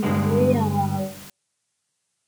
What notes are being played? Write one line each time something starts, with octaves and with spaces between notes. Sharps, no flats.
G2 B2 D3 G#3 A#3 B3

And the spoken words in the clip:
một cái ờ,